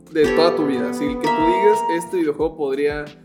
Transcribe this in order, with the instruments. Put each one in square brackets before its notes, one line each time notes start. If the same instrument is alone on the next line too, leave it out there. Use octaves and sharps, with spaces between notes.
[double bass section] B3 [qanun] G4 A4 C#5
[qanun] A#3 E5 [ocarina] A#5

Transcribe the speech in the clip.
De toda tu vida. Así que tú digas, este videojuego podría